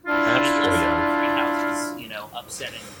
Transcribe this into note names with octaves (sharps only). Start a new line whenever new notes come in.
D4 E4 F4